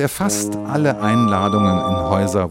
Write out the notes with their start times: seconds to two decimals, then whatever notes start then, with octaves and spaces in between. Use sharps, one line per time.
0.22 G#2
1.00 D6
1.50 C3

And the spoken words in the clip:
er fast alle Einladungen in Häuser,